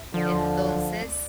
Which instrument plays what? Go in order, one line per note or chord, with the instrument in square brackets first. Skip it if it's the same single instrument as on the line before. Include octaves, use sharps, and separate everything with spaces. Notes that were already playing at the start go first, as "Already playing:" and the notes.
[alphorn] D3 [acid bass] F3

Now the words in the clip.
Entonces,